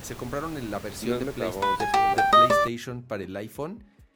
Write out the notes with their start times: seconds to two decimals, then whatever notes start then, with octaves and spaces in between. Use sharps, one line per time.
1.62 B4
1.80 G#5
1.94 G4
2.18 G5
2.33 D#5
2.50 D5